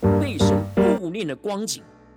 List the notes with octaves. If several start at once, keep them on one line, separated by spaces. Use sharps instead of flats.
G2 G3 A#3
G2 G3 A#3
G3 A#3